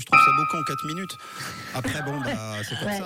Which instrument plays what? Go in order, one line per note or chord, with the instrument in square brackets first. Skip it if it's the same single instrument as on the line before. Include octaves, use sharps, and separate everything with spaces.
[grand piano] D#6 E6 D7 D#7